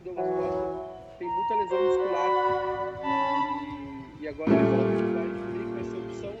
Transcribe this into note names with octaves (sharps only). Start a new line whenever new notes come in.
E3 F#3
A#5
F#4 C5
F#4 D5 B5
C#4 A5 B5
A#2 G3 A3 C#4